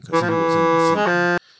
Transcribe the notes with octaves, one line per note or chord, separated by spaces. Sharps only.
E3
F3
E3
G#3
F3